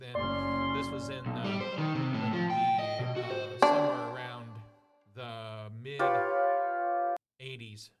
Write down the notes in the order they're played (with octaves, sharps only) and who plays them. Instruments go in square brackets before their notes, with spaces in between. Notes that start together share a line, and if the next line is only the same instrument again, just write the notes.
[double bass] F#1 C#4 [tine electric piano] D5 [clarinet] C6
[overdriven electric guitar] B1
G3
C5
D#3
C3
A2
F3
G5
D#5
B2
F#4
C5
[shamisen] D4
[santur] F4 G4 B4 C#5